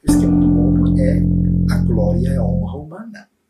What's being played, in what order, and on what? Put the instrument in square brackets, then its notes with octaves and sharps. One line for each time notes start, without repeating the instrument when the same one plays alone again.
[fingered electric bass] F1 D4